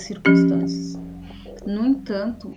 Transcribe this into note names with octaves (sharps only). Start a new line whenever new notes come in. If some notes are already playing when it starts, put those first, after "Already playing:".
F3 C#4 G4